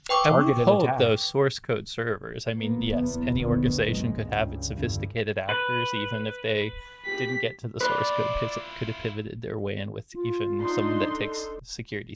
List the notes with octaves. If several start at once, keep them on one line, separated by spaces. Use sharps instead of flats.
B4 G5 C#6 D6
A#2 A#3 B3
F#1 E2 B3
F1 C2 D3 D#3 B3
A#1 F#2 G#3
C#2 G2
E2 G2 D3
B4
G4 B6
E4 F4 B4 D5
F4
D4 D#4 C6
A4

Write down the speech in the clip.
I would targeted hope attack. those source code servers. I mean, yes, any organization could have its sophisticated actors, even if they didn't get to the source code, because it could have pivoted their way in with even someone that takes security